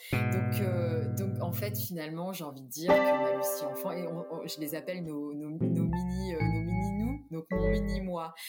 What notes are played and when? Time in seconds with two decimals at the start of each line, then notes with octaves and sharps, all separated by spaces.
0.13 G#2 B2
2.88 C4 G4 D5 A5 B6
5.61 A#2 E3 F#3 G#3 C4
5.89 C2 A5
6.40 A#1 A2 E3 G#5 C#7
7.51 G1 E3 A4 C#5 B6